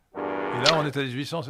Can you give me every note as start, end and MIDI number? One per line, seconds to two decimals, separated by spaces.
0.14 0.85 40
0.14 0.85 43
0.14 0.85 62
0.14 0.85 66
0.14 0.85 68
0.14 0.85 70